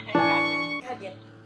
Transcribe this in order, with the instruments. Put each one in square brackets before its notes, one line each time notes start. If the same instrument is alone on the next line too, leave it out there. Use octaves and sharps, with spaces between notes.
[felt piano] E3 G#5 [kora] D4 [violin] C#6